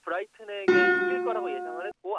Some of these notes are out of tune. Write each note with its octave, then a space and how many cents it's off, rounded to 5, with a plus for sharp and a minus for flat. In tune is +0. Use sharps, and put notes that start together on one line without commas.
F#4 -45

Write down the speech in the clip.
브라이튼에게 이길 거라고 예상을 했고